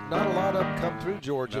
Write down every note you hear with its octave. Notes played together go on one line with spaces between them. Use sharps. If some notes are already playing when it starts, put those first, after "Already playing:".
Already playing: G#2
D#3 G3 A#3 D#4
G#2
D#3 G3 A#3 D#4
A2